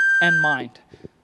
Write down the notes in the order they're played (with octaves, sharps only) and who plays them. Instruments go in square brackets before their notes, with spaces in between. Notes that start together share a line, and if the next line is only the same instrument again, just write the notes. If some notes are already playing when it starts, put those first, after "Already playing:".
Already playing: [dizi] G6